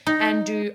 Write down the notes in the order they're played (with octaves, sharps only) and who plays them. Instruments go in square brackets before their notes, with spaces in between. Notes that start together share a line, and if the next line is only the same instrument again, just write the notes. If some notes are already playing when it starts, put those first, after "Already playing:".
[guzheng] D#4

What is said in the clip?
and do